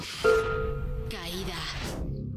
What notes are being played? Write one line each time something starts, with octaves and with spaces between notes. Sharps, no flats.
A4 B4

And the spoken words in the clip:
Caída.